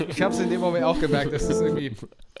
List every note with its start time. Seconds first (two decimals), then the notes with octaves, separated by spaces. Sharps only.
0.16 E2 E3 A#3 D4 F4 A4
0.32 E4
0.47 G4
0.62 F4
0.77 C4
0.93 D4
1.08 A4
1.22 A#4
1.38 F2 E3 A3 A4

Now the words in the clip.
hab, ich hab's in dem Moment auch gemerkt, dass das irgendwie.